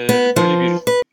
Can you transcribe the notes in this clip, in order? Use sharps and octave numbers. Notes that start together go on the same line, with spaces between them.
B3
F3
B4